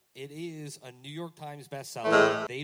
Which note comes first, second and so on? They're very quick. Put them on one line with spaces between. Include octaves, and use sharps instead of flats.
A3 E3 A2 G#3